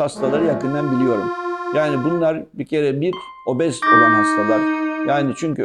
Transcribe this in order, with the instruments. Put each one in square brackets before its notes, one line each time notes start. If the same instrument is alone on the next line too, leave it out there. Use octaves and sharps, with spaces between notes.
[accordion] A#2 F3 G#3 A3
F4
[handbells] C6
[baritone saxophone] D#4 [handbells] D6 G6 A#6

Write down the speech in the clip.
hastaları yakından biliyorum. Yani bunlar bir kere bir obez olan hastalar. Yani çünkü